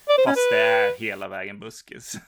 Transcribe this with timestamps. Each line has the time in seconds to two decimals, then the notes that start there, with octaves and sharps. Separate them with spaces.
0.09 D5
0.18 C5
0.27 C#4
0.36 B4